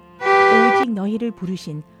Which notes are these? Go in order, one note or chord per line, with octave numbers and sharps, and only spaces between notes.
G4 B4